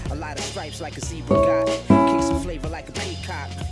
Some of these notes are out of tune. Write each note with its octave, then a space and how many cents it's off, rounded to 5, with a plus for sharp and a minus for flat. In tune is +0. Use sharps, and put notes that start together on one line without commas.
E4 -20 C#5 +0
C#4 +0 E4 +15